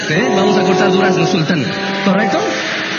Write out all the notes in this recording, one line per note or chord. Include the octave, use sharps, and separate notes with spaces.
A2 C#3 E3 F#4
G3
F3 G4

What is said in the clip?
¿eh? Vamos a cortar durazno, sultán. ¿Correcto?